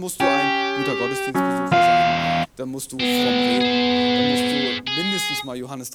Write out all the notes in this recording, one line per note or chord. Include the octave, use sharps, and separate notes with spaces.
C#4 G4 C#5
F#3 C#4
E2 F4 F5
G#3 B3 C4
G#4 C5
G#4